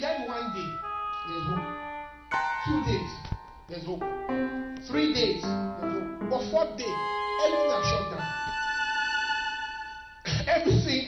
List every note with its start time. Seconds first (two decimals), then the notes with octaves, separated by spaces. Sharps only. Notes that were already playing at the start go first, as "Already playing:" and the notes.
0.03 G#5
0.27 E5
0.83 G#4
1.56 D4
2.31 G5 A5 A#5 C6 F#6 C#7
4.01 G4
4.29 C4
4.94 A4
5.43 G2
5.82 E4
6.21 G#3
6.83 G#4 C6
7.53 D5
8.19 A5 F#6